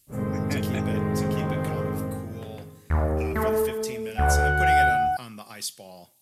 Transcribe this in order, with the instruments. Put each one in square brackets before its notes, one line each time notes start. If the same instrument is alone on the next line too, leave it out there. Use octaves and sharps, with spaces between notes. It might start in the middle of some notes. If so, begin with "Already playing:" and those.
[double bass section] F#1 A2 D#3 G#3 C4
[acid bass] D#2
A3
[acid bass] D2 [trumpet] F#5